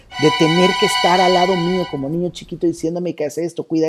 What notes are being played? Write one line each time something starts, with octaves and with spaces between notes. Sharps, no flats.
F#5 G5 B5 F#6